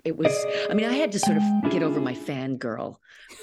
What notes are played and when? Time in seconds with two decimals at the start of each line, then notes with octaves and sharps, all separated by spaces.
0.25 G#4 D5 D#5
1.23 G#3 G5
1.63 C#4 D4 E4 F4 G#4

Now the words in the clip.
It was. I mean, I had to sort of get over my fangirl